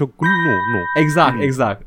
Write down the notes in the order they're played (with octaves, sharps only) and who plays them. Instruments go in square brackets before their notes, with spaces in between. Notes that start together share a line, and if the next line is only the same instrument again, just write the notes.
[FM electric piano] B5 G6 A#6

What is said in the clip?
o, nu, nu. Exact, Nu. exact.